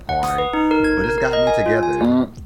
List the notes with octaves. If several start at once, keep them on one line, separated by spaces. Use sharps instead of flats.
F#5
D#6
B4
D#4
A#4
G#6
A#4
A#4
D#5
G#5
F4
G#5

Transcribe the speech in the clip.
pouring. But it's got me together. I'm